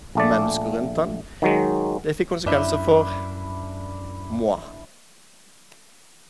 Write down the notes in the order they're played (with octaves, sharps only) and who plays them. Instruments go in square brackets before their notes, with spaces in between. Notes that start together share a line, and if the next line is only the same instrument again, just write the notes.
[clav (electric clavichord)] A#1 A3 D5
D#3 F#3 G#3
[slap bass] F#2 [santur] D4 E4 E5